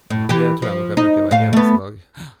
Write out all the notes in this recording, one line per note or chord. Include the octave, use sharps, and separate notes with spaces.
A2
E3 G4
F3
D#4
A2 F5
A3 B3